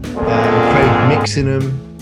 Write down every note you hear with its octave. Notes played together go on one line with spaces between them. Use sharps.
F2 A#2 D3 F3 G#3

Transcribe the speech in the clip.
uh, and Craig mixing them.